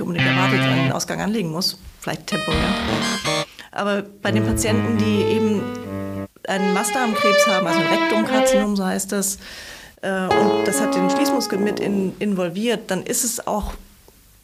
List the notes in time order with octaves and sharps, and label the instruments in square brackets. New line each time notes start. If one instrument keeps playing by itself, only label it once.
[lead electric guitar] C3
[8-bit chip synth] D#5
[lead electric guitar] G3 A#3
[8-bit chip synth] A2 D#3
C6 G6 G#6
[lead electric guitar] D2 D5 [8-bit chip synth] D#3 C#6 C7
[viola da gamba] A2
G#2
A4
B3
G2
[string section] G#4
D5
E4
C4
[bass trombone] A2 [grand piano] G#4
[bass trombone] C#4
A#1